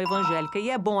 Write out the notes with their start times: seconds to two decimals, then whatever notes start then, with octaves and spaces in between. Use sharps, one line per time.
0.06 B5
0.15 E6
0.25 A#5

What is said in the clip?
evangélica. E é bom